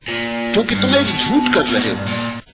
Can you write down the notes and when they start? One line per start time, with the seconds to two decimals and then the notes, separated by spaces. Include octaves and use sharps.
0.08 A#2
0.72 G2
0.88 G2
1.04 B2
1.69 B2
1.81 A#2
1.93 G2
2.07 A#2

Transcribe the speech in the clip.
کیونکہ تم ایک جھوٹ کر رہے ہو۔